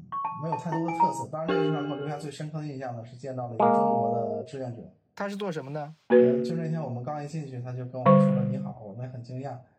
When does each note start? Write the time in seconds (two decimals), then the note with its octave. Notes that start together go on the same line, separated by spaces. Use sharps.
0.12 C#6
0.25 A5
0.52 A5
0.72 E4
0.88 G#5
1.00 A#5
1.49 D4 G4 A#4 F6 F#7
3.60 G#3 A#3
6.10 A#3 F#4 B4
8.06 D3 G3 C5 C#6